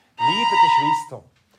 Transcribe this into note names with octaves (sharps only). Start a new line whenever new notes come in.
A#5 B5